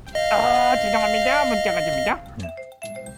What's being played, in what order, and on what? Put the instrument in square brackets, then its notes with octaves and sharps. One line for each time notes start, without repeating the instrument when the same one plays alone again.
[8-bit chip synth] D#5 [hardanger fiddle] F5